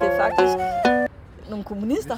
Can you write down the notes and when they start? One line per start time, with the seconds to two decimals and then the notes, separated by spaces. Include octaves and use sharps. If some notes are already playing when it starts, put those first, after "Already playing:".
Already playing: F3 C#5
0.31 A5
0.38 F#3
0.44 G#5
0.58 F#5
0.72 F5
0.85 B3 D5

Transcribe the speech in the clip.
Det er faktisk nogle kommunister.